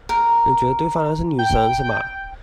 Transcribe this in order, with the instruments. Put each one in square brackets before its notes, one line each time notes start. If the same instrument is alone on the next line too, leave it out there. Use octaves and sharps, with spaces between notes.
[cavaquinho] A#4
[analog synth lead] G5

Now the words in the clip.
你觉得对方呢是女神是吧？